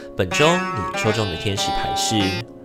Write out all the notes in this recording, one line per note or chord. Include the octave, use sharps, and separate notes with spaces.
F#3
G3
G#3
A3
G3
F3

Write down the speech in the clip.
本周你抽中的天使牌是